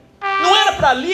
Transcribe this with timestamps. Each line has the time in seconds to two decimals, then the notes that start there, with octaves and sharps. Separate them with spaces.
0.23 G4